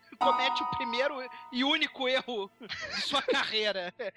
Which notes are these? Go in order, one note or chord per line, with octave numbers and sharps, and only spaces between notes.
F#5 A#5 B5 D#6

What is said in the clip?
comete o primeiro e único erro de sua carreira.